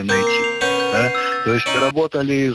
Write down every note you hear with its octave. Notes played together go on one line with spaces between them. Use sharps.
A#3 C4 G6
C7
F7
B3 C#4 G6
G6
C7
E6
A6
D7
C#4 D#4 F#7